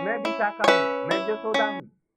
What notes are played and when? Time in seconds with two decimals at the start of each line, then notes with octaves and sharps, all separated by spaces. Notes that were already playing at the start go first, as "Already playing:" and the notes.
Already playing: C#4
0.25 E4
0.64 C#5
0.68 C#4 B4 E5
1.11 E4
1.54 C#4